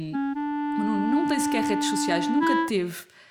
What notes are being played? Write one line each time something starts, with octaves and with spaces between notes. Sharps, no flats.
C#4
D4
E4